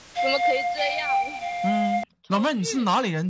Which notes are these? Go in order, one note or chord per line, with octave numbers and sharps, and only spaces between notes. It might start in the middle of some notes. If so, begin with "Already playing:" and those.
F5
G5
G5
F5